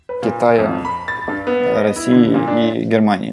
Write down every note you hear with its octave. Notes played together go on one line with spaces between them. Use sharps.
B4
A#2
F2
B5
A6
G2
B3
D#5
E4
D3
A#2
D4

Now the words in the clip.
Китая, России и Германии.